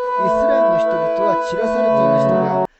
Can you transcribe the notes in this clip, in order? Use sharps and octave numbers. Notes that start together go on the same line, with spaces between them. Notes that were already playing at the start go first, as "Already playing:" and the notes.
Already playing: B4
A3
E4
B4
B4
A3
C#3
F#3